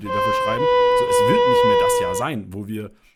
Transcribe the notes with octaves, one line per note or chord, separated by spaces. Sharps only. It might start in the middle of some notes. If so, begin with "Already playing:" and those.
C5
B4
B4